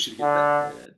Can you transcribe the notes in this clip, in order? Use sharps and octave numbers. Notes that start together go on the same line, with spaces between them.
D3